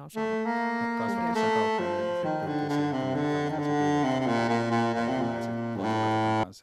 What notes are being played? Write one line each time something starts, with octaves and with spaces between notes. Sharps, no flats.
A3
A#3
A3
F3
D#3
D3
D3
C3
D3
D#3
D3
C3
C3
A#2
A#2
A#2
A#2
C3
A#2
G2
A2